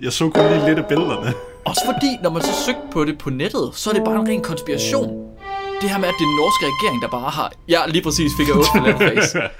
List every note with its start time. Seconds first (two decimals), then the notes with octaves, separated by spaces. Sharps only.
0.35 G#3 C5 D#5
0.97 B4
1.77 F#5
2.40 C#4 D4
3.87 A3
4.28 B4
4.70 A2
5.41 G4
6.03 C6
8.05 B1 C6 C#6
8.60 D#5 A5 B5